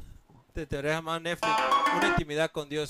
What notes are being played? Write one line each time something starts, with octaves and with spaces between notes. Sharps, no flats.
A3
C3
C#6
D4
F4